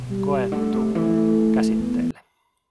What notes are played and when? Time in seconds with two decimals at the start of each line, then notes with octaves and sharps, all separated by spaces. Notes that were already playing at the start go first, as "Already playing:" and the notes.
Already playing: B2
0.10 G3
0.52 D3 A3
0.74 C3
0.94 E3 A3
1.79 E3 B3